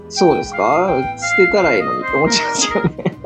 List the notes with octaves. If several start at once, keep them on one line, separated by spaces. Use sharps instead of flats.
G5
F5
G5
F5
F5
D#5
C5
A#4
G#4
A#4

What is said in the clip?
そうですか？捨てたらいいのにって思っちゃうんですよね。